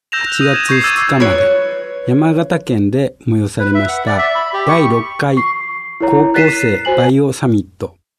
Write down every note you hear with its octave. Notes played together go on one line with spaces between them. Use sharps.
E6 G6 A#6 E7 F7
F#6
D#6 D#7
G#6 E7
C#6 G6 G#6 C7
D6 E6 G#6 A6 D#7 E7
B4 C#5
B4
E5
F#5
D5
E5
B5
G4
C#6
C#6 C7
E4 A#4 C#5 A#5
F#6 A6 B6 C7 D#7 E7
F#4 C5 G#5 F#7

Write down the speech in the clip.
8月2日まで 山形県で催されました 第6回 高校生バイオサミット